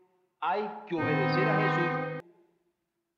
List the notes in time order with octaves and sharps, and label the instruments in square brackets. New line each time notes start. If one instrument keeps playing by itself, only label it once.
[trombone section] G#1 B3 C4 [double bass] D#3 [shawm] D#4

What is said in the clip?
hay que obedecer a Jesús,